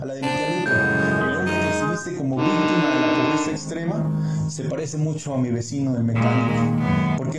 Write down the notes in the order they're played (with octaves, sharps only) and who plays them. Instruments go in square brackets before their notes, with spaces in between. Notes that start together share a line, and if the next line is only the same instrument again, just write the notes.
[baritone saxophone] D4 [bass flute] C5
[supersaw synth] F#2 [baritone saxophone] A2 [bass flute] G#3 [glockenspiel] G6
[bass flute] G#3 [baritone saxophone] D#4
[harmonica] D3 D#3
[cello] A#2 G#3
F#2 B3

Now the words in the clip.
a la de mi tía Lupe. Y el hombre que exhibiste como víctima de la pobreza extrema se parece mucho a mi vecino el mecánico. Porque